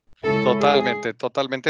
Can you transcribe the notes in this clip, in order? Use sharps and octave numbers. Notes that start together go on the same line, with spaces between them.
C#3 G#3 C#4 E4 A4
G#4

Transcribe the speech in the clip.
Totalmente, totalmente.